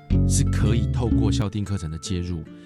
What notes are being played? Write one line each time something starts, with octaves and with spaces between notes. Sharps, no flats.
F#1 F#2 C#3
D2 C3
C#2 B2 C#4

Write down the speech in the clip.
是可以透过校定课程的介入。